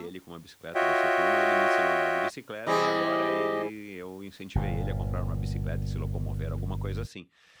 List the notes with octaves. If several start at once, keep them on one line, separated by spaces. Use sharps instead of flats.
F4 F#4 C#5 D#5 E5 G5
E3 G3 C4 E4 G4 G#4 D#5
G1 A#2